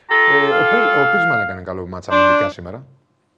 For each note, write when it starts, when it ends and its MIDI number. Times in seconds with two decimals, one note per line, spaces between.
0.10 1.31 65
0.10 1.31 67
0.10 1.31 69
0.10 0.42 82
0.52 1.54 77
2.11 2.45 62
2.11 2.35 72